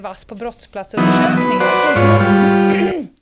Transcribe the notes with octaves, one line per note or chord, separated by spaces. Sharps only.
E3 F#3 B3 D#4
B4
F#4 B4 C5 D5
G#2 F4 C#5
G3 F4